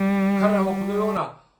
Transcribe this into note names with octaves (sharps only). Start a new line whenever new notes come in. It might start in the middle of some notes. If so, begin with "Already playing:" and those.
Already playing: G3
G3